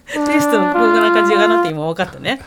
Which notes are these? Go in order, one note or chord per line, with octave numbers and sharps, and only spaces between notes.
D4
F4
F4